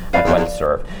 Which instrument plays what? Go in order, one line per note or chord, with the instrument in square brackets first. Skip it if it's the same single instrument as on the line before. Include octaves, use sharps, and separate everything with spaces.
[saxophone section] F2 [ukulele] B4 D5 F5
[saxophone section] E2
E2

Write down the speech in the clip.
are well served.